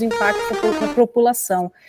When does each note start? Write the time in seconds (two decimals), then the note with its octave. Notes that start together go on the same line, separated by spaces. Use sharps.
0.11 A#4
0.25 G#4
0.39 A#4
0.53 G4
0.63 F4
0.72 D#4
0.81 D4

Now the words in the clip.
impactos para a população?